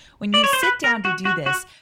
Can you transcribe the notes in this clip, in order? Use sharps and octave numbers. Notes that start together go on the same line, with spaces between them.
D5
C#5
C5
B4
A#4
F#4
F#4
F#4